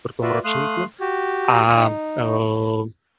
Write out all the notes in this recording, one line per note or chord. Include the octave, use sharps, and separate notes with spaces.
F4 F#4 B4 D5 E5
A3 F5 C6 D#6 F#6
F#4 G4
D#4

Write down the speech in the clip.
ročníku a uh,